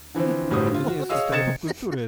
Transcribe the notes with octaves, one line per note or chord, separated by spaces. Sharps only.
D3 E3 F3 C4
G1 A2 G3 F#4 C5 D#6
D3 F4
F#4
G#4 C#5 D#5 F5 E6
C3 D#5 G#6 A6 C#7 E7